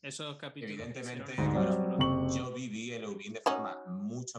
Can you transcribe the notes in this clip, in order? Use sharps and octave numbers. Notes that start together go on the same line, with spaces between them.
D2 G#2
F#3 G3 C4
F#1 C3 C4 C#6 F#7
C#4 D#4 F#4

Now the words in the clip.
Esos capítulos. Evidentemente, claro. Yo viví el Eubin de forma mucho